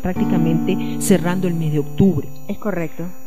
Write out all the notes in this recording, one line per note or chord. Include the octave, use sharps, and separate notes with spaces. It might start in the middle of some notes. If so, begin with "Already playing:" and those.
D3 A3 A#3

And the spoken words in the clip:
prácticamente cerrando el mes de octubre. Es correcto